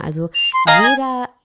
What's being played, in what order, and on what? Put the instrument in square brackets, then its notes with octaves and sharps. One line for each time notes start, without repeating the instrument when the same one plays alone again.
[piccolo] F7
C6
[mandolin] G#4 D#5 A#5 [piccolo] F5
[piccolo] G#5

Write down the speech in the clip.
Also jeder